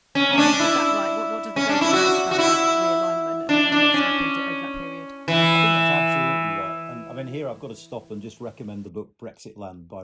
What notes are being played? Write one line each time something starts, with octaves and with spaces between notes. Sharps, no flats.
C#4
C#4
D4
E4
C#4
D4
E4
F#4
F#4
E4
D4
D4
C#4
E3